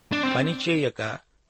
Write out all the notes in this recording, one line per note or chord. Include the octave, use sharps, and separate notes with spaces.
D4
C4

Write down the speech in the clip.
పనిచేయక